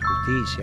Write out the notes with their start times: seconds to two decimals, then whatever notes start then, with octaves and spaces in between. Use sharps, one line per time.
0.02 A6
0.04 E6
0.07 C#6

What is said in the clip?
justicia,